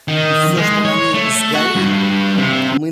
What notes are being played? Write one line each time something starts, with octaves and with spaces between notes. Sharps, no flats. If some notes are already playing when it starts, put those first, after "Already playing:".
D#3
G#3
C#5
A3
F#4
G2
C3